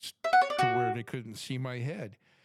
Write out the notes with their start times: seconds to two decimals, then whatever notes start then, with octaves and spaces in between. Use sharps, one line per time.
0.24 E5
0.33 F#5
0.41 C#5
0.50 D5
0.59 F#4